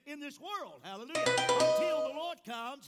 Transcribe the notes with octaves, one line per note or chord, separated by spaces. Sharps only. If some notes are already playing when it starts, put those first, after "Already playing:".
D#5
B4
G5
B4
D#5